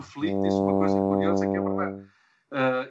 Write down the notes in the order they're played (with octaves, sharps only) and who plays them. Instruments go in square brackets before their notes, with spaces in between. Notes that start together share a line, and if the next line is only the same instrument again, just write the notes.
[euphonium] G2